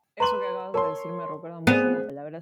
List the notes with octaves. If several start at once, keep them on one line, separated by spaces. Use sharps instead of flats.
B4 A#5 C6 D6 F#7
A#4 C#5 A5 C6
B3 C4 G#4